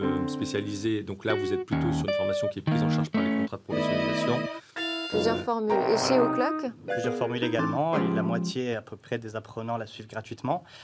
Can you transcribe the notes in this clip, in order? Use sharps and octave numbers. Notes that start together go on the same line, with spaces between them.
D3 C4
F#4
D#2 C#4
D5
D#3 A#3
A3 C#4
D#3 A3 B3 E4 D5 D#5
E4 F5 A6
F#1 B1 F4
B1 C3 A#4 G5 A#5
D#4
B4 D5 F5 F#6 G#6
B3 G#4 A#4
F4 A#4
D#4 E4 G6
E3 C4 D4 C6 D6 A6
F3 G#3 C#4 G4 G#4 C5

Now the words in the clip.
spécialisés. Donc là, vous êtes plutôt sur une formation qui est prise en charge par les contrats de professionnalisation. Plusieurs formules. Et chez O'Clock Plusieurs formules également. La moitié à peu près des apprenants la suivent gratuitement.